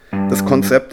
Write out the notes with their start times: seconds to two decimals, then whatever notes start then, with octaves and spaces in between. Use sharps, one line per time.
0.13 G2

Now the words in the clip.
das Konzept